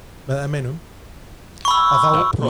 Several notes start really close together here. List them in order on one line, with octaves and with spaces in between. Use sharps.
C#6 B5 E6